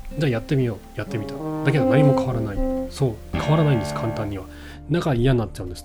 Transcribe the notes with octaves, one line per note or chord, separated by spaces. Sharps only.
C#3
D#3
C4
C3
C4
D2